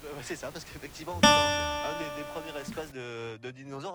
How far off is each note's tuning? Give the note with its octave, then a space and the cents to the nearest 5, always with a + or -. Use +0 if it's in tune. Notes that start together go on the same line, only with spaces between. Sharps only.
D4 +5